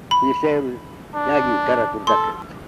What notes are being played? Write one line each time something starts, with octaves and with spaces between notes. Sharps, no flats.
B5
D4
A4 C6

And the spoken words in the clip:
piirseeru jäägi ära tulnud äkki.